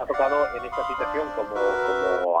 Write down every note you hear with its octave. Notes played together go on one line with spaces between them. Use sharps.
D5 F5 F#5
C#6
F5 B5 C6 D#6
D4 C5 D5
F#4 A#4 B4 E5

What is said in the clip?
ha tocado en esta situación, como, como